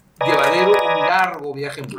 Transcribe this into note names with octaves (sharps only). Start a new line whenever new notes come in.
B4 D5 D#5 G#5 A#5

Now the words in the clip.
llevadero un largo viaje en bus.